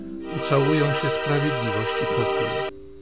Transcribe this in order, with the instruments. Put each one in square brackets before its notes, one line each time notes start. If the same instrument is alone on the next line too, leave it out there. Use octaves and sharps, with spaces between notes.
[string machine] G4 A#4 D#5 G5 B5 E6